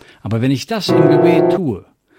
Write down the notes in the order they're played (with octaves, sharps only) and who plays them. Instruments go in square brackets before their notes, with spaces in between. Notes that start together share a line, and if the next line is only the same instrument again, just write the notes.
[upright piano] B2 E4 [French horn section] D#3 F3